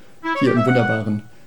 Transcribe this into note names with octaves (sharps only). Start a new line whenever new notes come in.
E4
C#5
G4
E5
F#5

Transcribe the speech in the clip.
hier im wunderbaren